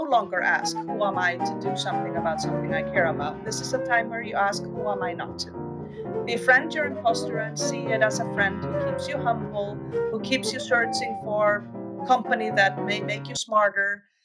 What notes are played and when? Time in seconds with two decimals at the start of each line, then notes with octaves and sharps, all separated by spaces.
0.11 F3
0.36 A#3 D4
0.62 E3 G#5
0.75 A5
0.88 G3 C4 G#5
1.01 G#5
1.14 B2 G#5
1.39 G3 A#3 D#4 G5
1.65 C#3 F#5
1.91 E3 G#3 G5
2.17 D2 G#5
2.35 G5
2.43 D3 F3 A#3 D4
2.52 D5
2.69 D2 C#5
2.94 C3 F3 A3 C#4
3.20 C2
3.47 C3 E3
3.72 E3 C5
3.98 G3 A#3
4.24 C#2
4.50 C#3 F3 A3
4.76 C2 B4
5.01 B2 F#3 B3 E4
5.28 F2
5.54 D3 F3 A#3
5.79 C#2
5.96 A4
6.04 B2 G3 C4 F4
6.14 A4
6.30 F3 A#4
6.56 A#3 C#4
6.82 G2 B4
6.90 E5
6.95 D#5
7.07 D#3 G3 B3 D4 E5
7.21 D#5
7.34 D3 D#5
7.59 F3 A#3 C#4 D5
7.86 C3 C5
8.12 D#3 G3 C4
8.37 F2
8.63 C#3 E3
8.72 D5
8.80 C#5
8.88 F#2 C5
9.15 D3 F#3
9.40 C#2
9.67 C3 E3
9.92 C2 A#4
10.18 A#2 G3 C4
10.44 A2 A4
10.57 D5
10.70 E3 A3 C4 D#4 F5
10.82 G5
10.96 F#2
11.21 C#3 E3 G3
11.48 A#2
11.73 G3 C4 E4
11.98 F#3 G#5
12.25 A3 C4 F4 G5
12.38 F#5
12.51 C#3
12.77 F#3 B3 D#4 F#4
13.02 C#3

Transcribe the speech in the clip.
longer ask who am i to do something about something i care about? This is a time where you ask who am i not to? Befriend your imposter and see it as a friend who keeps you humble, who keeps you searching for company that may make you smarter,